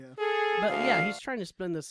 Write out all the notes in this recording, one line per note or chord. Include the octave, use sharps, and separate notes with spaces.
G#4 A4
D2 F5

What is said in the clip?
Yeah. But yeah, he's trying to spend this.